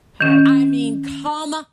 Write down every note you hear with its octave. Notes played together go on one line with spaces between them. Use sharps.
D#3 C#4